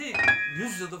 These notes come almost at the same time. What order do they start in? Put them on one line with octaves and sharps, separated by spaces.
D#7 A#6 D7 G#6